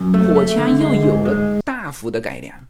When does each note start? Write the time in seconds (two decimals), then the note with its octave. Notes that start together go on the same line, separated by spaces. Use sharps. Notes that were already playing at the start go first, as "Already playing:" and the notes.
Already playing: F#2
0.14 A3
0.36 A3
0.58 D3
0.80 G#3
1.03 G#2
1.25 G#3